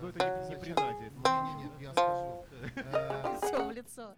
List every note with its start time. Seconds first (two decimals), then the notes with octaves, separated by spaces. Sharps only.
0.20 F#3
0.77 G#4
1.25 C4
1.97 F3
2.93 A#4 D#5
3.10 G#3
3.24 D3 F4 G4
3.42 G#4 A#4 F#5
3.57 C#3 F#5